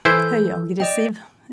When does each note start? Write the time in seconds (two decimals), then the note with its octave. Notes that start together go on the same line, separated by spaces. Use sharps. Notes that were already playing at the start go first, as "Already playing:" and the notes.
0.05 E3 E4 A4 C5 G6
0.80 D5 D#5 G5